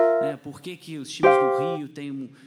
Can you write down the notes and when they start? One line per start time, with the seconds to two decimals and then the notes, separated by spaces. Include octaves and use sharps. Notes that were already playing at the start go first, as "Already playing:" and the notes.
Already playing: F4 A#4 E5
1.23 G4 C5 F5